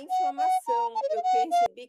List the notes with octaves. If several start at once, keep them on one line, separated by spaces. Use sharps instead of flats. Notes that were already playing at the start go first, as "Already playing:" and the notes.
F#5
F#5
A#5
A5
C#5
D#5
F5
F#5
F5